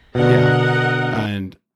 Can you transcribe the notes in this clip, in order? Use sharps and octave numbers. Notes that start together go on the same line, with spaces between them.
B2 D3 A#4 D#5 F#5